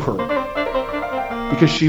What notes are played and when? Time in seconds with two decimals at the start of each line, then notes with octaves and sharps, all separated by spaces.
0.18 A#3 C5
0.29 D4 D5
0.36 C4 C5
0.55 D4 E5
0.66 A#4
0.74 C4 C5
0.89 D4 D5
1.02 F5
1.12 C4
1.17 G5
1.31 A#3 F5
1.50 E5